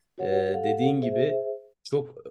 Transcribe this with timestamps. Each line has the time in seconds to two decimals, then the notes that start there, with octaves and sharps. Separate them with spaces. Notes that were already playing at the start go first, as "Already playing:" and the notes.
0.18 F#4 G4 C#5 F#5
0.54 G4 A4 F5 F#5
1.01 G#4 C5 E5